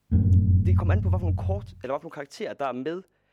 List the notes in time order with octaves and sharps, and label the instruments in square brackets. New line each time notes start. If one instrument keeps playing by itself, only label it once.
[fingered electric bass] F1 F#2 A2